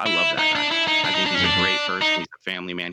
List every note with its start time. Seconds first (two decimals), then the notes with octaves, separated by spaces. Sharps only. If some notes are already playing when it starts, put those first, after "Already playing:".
0.06 E4
0.39 D#4
0.56 D4
0.71 E4
0.88 D#4
1.04 D4
1.15 D#4
1.26 D4
1.35 C#4
1.44 D4
2.02 D#4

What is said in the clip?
I love that guy. I think he's mm-hmm. a great person. He's a family man.